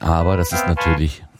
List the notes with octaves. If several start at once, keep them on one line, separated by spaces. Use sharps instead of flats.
B4
B3 C4 E5 F5 G5
B4 F5 G#5 A5 C6 C#6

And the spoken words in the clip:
Aber das ist natürlich